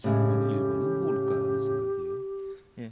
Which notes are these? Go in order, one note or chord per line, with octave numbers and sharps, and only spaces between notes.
A2 C#3 G#3 G4